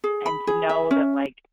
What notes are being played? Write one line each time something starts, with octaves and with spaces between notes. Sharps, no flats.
G#4
B5
G#4
E5
C#4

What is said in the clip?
and to know that like,